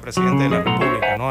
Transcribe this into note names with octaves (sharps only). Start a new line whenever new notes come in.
F#3
C#3
F2 G#4 D#5
B1 A2 A4 F#5 A#5 C6
D4 F#4 C5 C#5 E5
C5 E5 F#5 G#5 A#5